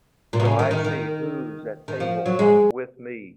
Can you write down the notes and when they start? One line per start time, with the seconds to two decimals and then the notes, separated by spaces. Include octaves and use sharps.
0.33 A#2
0.40 B2
0.45 C#3
0.59 D#3
0.71 D#3
0.84 D#3
1.88 D#3
2.00 F3
2.26 F#3
2.39 G#3